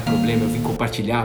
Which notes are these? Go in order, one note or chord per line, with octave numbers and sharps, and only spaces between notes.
D#3 A#3 F5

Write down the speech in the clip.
problema, eu vim compartilhar